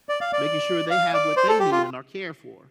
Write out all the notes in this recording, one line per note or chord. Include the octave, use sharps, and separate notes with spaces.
D5
F5
D5
F5
D5
C5
A4
G4
F4